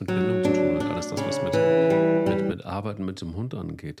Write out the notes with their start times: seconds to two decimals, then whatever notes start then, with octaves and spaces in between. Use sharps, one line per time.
0.08 F#3
0.45 D4
0.80 D4
1.17 C#3
1.53 E3
1.90 G3
2.26 G3